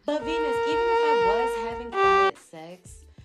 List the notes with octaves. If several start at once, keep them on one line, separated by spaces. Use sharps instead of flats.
A#4
G4